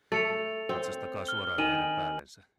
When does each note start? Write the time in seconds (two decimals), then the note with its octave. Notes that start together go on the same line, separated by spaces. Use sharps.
0.12 A3 A6 C#7 F7
0.69 C4
1.27 F6 G7
1.58 D#3 G#5 D#7 F#7